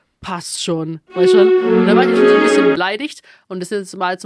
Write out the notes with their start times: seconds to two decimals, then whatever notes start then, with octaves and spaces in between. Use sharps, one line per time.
1.13 F#4
1.62 F#3 A#3 A4
2.12 C#4 D#4 G#4